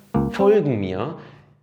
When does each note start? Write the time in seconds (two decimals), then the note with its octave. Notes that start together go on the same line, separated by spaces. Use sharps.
0.14 C#2 A#3
0.40 C4